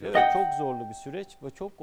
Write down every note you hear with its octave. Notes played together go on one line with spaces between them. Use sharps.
D#5 F#5 G5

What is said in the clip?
diyorsunuz. Evet çok zorlu bir süreç ve çok